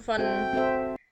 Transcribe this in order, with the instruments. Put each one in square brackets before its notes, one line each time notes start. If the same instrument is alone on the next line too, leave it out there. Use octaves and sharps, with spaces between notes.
[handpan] C4 F#4 A4 C5 E5 [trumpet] G5
[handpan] C4 F#4 A4 C5 E5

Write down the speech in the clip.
von